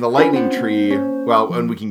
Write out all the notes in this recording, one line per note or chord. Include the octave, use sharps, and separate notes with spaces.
C#4 D4 F4 A#4 B4 G#5
C4 C5 F#5
A#3
C#4
F3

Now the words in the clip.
the lightning tree well and we can